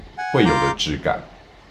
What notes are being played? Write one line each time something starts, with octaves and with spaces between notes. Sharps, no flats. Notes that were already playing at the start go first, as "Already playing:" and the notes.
F#5 G#5
F4 A#5 C6 D6 G6